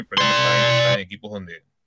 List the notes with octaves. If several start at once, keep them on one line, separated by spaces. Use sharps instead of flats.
D5 C6